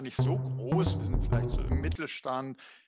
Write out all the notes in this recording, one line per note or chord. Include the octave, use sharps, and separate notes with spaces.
C3
E3
G2
E1
B2
E1
E2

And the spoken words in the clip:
nicht so groß, wir sind vielleicht so im Mittelstand,